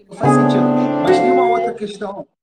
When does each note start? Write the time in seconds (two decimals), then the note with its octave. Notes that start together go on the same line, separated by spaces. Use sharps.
0.23 A2 C#3 B3 C4 D4 G#4
1.07 F#4 A4 F5